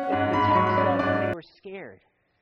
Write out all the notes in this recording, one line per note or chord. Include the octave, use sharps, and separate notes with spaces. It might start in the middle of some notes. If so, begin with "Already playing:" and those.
Already playing: C#4 F#5
G#2
G#2 B5
B5
F#3 C#6
B5
C#4 D5
G#2 D5